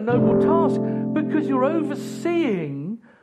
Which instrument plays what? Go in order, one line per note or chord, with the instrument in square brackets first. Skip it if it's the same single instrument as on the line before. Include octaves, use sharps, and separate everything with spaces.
[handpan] C3 F3 G3 A3 D4